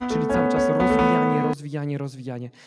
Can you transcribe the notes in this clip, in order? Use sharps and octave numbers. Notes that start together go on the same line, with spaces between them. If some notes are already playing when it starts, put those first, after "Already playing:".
Already playing: B3
A3
C#4
B3
C#4
B3
A3
B3